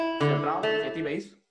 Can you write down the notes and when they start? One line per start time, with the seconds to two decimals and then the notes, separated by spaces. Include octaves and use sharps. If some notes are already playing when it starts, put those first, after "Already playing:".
Already playing: E4
0.21 D3
0.63 A3